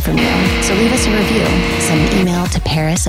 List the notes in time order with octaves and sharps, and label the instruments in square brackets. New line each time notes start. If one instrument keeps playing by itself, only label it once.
[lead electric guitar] E3 A#3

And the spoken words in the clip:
from you. So leave us a review. Send an email to paris